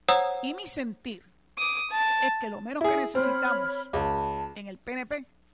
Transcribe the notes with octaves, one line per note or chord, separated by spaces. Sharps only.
C5 C#5 F#5 A#5 D#6 E6
D6 D#6
A5
E4 G#4
C4 C#5 B5 F6
C#2 A5